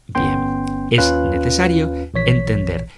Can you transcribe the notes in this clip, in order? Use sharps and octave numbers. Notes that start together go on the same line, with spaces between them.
G1 B3 C#4 G5 C6
D#2 C#4 F4 B4 F5 F#6
A#1 E3 C#5 B6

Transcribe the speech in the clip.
bien. Es necesario entender